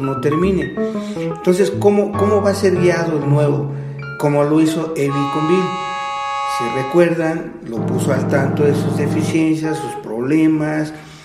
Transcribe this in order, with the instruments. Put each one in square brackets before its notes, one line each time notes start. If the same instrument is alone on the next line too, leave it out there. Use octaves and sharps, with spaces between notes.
[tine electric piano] E6
B2
C#6
D2
A#6
A3
G#3
E3
G#4
C#7
B4
A2
[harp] G2 A3 C#6 D6 G#6 C7
D3 F#3 A4
C#3
F6 D7
E5
[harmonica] G#4 C#5
[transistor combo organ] A2 D#3 F3 G3
G#4